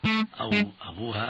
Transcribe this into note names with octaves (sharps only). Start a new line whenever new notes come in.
A3
G#3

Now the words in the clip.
أو أبوها